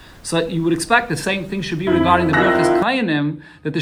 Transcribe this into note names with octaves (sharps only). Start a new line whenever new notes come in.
F2 E4
D#3 E4 F4 E6 F#6 A#6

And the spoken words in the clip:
So you would expect the same thing should be regarding the Berchas Kayanim, that there